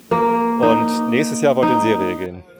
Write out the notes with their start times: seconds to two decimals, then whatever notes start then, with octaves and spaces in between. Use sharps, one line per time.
0.11 A#3
0.63 D#4
1.63 D#4